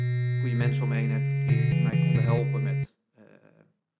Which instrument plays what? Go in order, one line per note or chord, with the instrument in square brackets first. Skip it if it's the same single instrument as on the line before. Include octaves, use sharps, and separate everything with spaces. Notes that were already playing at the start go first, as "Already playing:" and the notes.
Already playing: [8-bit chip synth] B2
C#3
B2 D3
C#3 E3
C#3 E3
B2 D3
D3
C#3